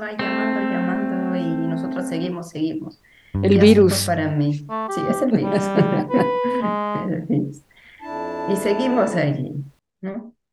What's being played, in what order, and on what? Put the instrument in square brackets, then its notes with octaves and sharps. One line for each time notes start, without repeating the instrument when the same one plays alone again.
[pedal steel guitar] A3 C4
[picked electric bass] G2
[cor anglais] A3
G4
G3
B4
G#3
[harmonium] F2 D4 E4 A5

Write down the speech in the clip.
va llamando, llamando y nosotros seguimos, seguimos. El virus. Para mí, sí, es el virus. Y seguimos allí, ¿no?